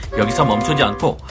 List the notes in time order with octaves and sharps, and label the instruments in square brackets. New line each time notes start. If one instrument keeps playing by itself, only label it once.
[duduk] B3 [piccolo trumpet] F4 [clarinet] G4 [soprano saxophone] C#5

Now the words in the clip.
여기서 멈추지 않고